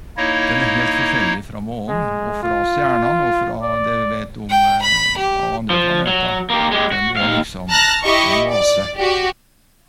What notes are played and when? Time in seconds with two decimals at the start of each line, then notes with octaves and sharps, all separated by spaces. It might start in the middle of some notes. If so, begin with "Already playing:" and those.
0.17 A#3 D#4 E4 C#5 D#5
1.89 G#3
2.43 F4
3.62 D5
4.50 G5
4.82 B5
5.17 G4
5.70 F3
6.07 F#3
6.50 A#3 G4
6.71 G#3 G4
6.92 F#4
7.17 D#2 F5
7.70 A5 A#5 F6 F#6 A#6
8.03 E4 G4 D#5 C#6
8.50 D5
8.97 F#4 G4